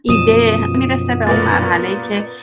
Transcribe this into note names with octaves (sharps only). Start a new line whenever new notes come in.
F#2 B2 F3 D#6 D#7 E7
A#2 A#3 B3 A6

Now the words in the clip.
ایده می‌رسه به اون مرحله که